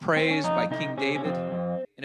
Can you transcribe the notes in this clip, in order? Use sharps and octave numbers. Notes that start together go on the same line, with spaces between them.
C4
C#4
F2 D#4
C3 D#4
C3 C#4
C#4
F2 C4
F2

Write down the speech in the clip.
praise by King David, and